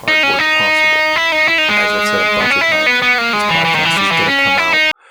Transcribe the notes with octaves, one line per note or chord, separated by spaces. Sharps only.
D#4
C#4
D#4
E4
D#4
E4
D#4
G#3
B3
C#4
E4
D#4
B3
B3
A#3
G#3
E3
E3
D#3
E3
G3
E3
C#4
E4
D#4